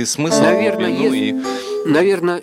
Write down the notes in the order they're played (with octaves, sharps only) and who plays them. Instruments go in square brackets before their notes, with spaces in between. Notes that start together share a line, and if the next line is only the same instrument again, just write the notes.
[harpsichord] A3 [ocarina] D5
[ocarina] C4
[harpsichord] G4 [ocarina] B4
[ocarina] G#4